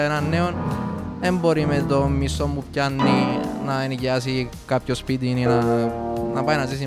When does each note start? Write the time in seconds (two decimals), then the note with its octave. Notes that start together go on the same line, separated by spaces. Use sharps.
0.15 F2 D#3 F#3 G#3 C#4
0.52 B2 D3 D#3 F3 G#3 B3
0.85 F2
1.18 B3
1.57 F2 E3 F#3 A3
1.99 D#2
2.99 G3 A3 B3 C#4 D4 B5
5.46 A#2 F4 A#4 F5